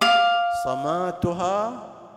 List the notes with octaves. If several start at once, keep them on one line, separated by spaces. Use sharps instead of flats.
F5 D6